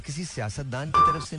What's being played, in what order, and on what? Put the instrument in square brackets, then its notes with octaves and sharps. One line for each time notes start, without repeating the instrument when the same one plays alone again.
[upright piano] D6